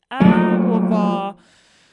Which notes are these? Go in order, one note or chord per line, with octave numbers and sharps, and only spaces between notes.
F3 F#3 A3 A#3